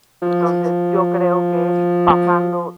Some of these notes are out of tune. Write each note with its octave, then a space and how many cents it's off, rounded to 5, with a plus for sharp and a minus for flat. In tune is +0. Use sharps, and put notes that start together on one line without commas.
F3 +5